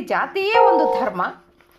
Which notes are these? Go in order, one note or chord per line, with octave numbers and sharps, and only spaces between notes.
A#4 C5 F#5 A5 A#5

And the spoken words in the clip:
ಜಾತಿಯೇ ಒಂದು ಧರ್ಮ.